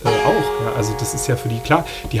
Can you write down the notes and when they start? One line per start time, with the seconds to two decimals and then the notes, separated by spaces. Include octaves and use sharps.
0.05 F#3 A#3 G#4